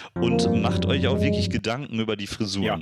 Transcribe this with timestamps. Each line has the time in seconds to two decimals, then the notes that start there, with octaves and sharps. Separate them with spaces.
0.16 F2 F3
0.30 A#3
0.44 G2 G3
0.64 G3
0.70 F#2 F#3
1.11 G#3